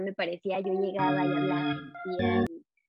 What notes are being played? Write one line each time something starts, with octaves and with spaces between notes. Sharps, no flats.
F#4
D3 F5 D#6 G#6
F5
G2 A#3 F#4 C#5 A6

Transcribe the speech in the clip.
me parecía, yo llegaba y hablaba y decía, y,